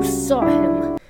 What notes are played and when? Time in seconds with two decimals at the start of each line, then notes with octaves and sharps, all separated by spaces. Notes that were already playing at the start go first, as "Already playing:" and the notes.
Already playing: C#2 C#3 G3 F#4
0.42 E4
0.46 D4